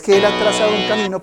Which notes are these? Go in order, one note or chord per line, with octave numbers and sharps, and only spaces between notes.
B1 F#4 B4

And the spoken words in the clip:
que Él ha trazado un camino